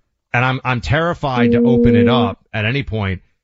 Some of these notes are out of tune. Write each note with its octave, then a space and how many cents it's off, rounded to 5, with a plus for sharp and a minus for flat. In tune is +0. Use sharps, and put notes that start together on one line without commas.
A#3 +35